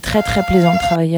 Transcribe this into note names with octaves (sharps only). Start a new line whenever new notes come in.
F5